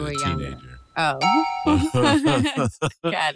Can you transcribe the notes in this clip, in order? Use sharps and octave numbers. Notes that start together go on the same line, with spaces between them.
E6
F#5 G5 A#5 E6 C#7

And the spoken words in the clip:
were younger. teenager. Oh, got